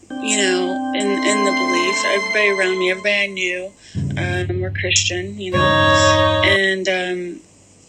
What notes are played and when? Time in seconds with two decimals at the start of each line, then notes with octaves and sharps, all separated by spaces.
0.10 C4 D4 G5
1.06 A3 C6 C7
3.95 E2 G2 C#3
5.53 E2 G2 C#3 D#4 C#5